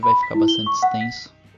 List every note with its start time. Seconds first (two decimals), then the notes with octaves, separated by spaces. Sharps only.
0.03 B5
0.23 B6
0.34 E4
0.48 G7
0.66 C#6
0.82 F#5
1.01 B6